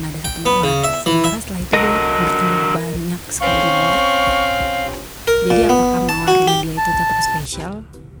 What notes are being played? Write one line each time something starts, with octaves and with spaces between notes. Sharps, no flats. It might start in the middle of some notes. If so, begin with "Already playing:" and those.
G5
B3
C#3
E5
E3
E5
D3 F#3 A#4 D#5
C4 C#4 F5 C#6
A#4
A#2
B3
A5
F#4
G4
A5